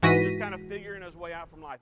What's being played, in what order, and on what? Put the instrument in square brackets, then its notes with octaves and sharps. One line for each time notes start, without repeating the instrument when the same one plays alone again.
[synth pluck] G#2 E3 F#4 A#6 B6 D#7